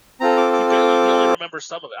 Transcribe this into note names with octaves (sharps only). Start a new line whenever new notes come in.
C4 F4 A4 A#5
D6
D6
D6